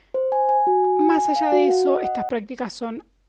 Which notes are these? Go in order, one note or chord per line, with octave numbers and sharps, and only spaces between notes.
C5
G#5
G#5
F#4
G#5
G#5
G#5
F5
F#4
F#5
D#5
F#5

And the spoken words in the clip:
Más allá de eso, estas prácticas son